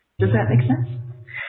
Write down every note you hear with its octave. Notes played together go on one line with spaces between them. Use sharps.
G#2
A#2
B2